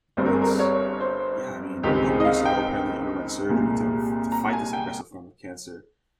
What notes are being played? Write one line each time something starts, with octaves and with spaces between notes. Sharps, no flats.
G1 G2 G3 C4 C5
A#4
G#4
A#4
C#5
C5
C#2 C3 D#3 G#3 C4 G4
G#4
D#5
F5
G5
C2 A#2 G#3
A#5
G#5
G5